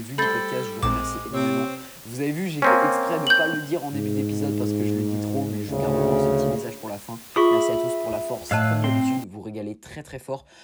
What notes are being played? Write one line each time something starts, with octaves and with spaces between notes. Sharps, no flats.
G3 A3 A4 C5 B5 G6 A6
A#1 A#2 G#3 C4 D6 E7
C3 C4 C#5
A#3 C4 C#4
G6 F#7
G#2
D2 C#3
F4 G#4 E5 B5 C#6 D#6
A2 D#5 F5 A5 E6 F#6
C4 C6